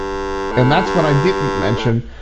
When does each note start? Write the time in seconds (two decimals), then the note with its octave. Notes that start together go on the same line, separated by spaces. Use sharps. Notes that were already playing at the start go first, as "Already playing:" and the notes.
Already playing: G2
0.52 A2
0.86 G2
1.79 A2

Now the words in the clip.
and that's what I didn't mention.